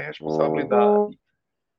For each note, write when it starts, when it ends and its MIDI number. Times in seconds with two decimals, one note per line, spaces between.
0.23 0.62 39
0.70 1.02 56